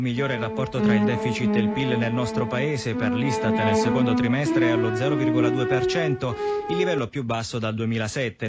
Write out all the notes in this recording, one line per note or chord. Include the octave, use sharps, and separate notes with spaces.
A3
G#3
A3
G#3
A3
A3
B3
A3
A3
B3
E4
F#4
D#4
F#4
G#4
G#4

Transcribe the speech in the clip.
Migliore il rapporto tra il deficit e il PIL nel nostro paese. Per l'Istat nel secondo trimestre è allo 0,2%, il livello più basso dal 2007.